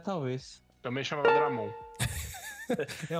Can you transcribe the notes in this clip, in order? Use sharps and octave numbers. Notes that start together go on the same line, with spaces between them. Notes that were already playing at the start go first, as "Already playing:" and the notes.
A#4 A5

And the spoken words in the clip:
talvez. Também chamava Dramon. É